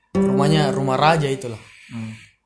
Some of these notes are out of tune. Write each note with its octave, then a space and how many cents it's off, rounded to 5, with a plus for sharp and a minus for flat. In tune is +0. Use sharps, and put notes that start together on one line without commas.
G3 -10 C#5 +35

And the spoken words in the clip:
rumahnya rumah raja itu lah Hmm.